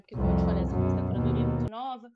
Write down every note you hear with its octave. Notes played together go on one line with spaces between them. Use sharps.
C2 F2
F#2 B2
D#2 B2